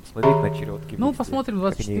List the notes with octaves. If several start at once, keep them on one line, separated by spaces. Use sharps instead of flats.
D#3 G4 G#4 E5 A#5 B5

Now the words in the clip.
посмотреть на чередки. Ну, вместе, посмотрим, как они